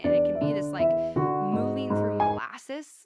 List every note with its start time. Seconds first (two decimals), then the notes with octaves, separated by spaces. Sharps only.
0.04 E2 D4 D5
0.35 E5
0.41 D3 D4 D5
0.78 E2 E4 E5
1.16 D3 F#4 F#5
1.53 G#2
1.90 G#2
2.20 G#5